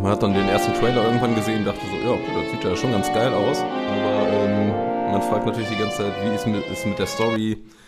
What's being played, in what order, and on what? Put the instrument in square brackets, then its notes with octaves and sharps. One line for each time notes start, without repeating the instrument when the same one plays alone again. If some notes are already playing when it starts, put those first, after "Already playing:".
Already playing: [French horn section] A2 F3 A#3 D4 F4
[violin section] G4
[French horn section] C3 D#3 G#3 [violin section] F#4
[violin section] G4
[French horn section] C3 E3 A3 C#4 E4 [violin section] G#4
[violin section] A4
[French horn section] C#3 F#3 A#3 D4 [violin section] F#4
[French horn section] F3 G#3 C4 [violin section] G4
[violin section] A4
[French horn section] C3 F3 A#3 D4
[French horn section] D3 F#3 B3 D4 F4 [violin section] D5
[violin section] B4
[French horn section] A2 E3 G#3 [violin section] C5
[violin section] C#5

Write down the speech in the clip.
Man hat dann den ersten Trailer irgendwann gesehen, dachte so, ja, okay, das sieht ja schon ganz geil aus. Aber ähm, man fragt natürlich die ganze Zeit, wie ist mit, ist mit der Story,